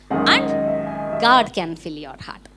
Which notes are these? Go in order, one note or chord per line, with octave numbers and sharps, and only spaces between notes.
F#2 D#3 G#3 D#4 G#4 F#5
D#5
D#5
E5
G#5
E5